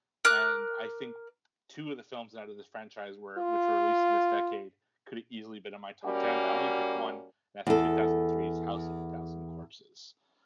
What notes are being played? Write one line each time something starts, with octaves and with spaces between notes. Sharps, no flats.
A#4 D6 F#6
F4
G3 A#3 C#4 F#4
E2 A4